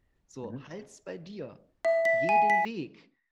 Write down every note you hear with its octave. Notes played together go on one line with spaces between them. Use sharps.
E5
B6
G#5
B6